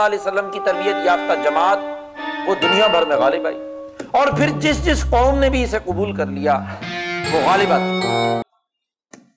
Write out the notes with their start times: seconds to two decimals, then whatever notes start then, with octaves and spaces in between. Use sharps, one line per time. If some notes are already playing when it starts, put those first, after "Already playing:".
0.18 G4
0.72 D4
2.16 D4 D#4 A6
2.62 A3 A4 A#4 F7
3.13 D#4 C#5
4.32 D3
4.71 C2
5.90 G2
6.83 F3
7.24 B2 F3 A4 G#5
7.60 F#3 F#5
8.01 A#2 G4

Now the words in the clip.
علیہ وسلم کی تربیت یافتہ جماعت، وہ دنیا بھر میں غالب آئی۔ اور پھر جس جس قوم نے بھی اسے قبول کر لیا، وہ غالب آتی چلی